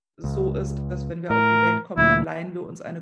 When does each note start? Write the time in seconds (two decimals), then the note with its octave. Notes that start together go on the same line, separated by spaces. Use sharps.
0.24 C#2
1.30 A2 A#4
1.98 D2 A#2 E4